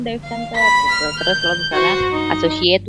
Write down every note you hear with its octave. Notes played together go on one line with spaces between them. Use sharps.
F5
B5 B6
F6
G6
F#4 C5
D#4